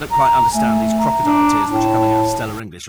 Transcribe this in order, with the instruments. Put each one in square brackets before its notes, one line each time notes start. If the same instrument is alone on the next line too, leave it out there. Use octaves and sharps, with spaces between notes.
[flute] A#5
[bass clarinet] A3 [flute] G#5
[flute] A#5
[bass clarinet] D4
[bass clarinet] A2 [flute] A5